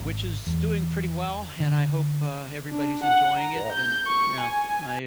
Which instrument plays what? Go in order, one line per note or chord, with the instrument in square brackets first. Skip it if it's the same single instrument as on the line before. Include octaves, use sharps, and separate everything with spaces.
[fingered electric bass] G#1
E2
D3
[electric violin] D4
F#5
A#5
G6
C#6
G#5